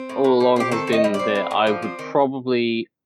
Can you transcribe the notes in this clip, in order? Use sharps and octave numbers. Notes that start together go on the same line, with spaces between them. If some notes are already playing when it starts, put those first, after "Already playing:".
Already playing: C4
A2
A2
G3
C4 G4
D#3 A4
D#3
D#5
G3
D5
C4
A2
A2
F3
C4
D#3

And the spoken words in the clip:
all along has been that I would probably